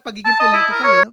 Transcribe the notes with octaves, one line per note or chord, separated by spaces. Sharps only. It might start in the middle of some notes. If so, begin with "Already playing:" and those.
A5
D#5
E4
A#4
C#5